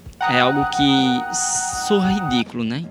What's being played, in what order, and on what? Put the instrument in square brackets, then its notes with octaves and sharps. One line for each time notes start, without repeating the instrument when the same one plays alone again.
[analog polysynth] F#5 G5 A#5 D#6 F#6